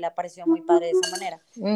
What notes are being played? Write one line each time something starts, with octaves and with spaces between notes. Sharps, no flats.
E4
F4
F#4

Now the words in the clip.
le ha parecido muy padre de esa manera,